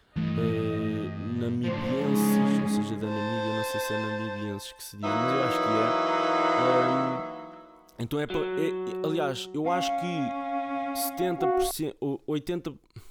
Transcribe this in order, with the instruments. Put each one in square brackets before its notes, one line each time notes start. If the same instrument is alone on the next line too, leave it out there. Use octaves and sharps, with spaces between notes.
[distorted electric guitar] G2 [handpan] E3 A3 [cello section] D#5
[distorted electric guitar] C#3 F3 [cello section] D4 C5
[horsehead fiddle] G#3 [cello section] C#4 D#4 G#4
[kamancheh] C5 A5
[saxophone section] E3 F#3 A#3 D#4 B4 E5
[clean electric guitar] F#3
[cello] C#4 [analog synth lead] F5
[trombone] F#4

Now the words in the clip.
uh, namibienses, ou seja, da Namíbia, não sei se é namibienses que se diz, mas eu acho que é. Um, então é, é, aliás, eu acho que 70% ou 80%,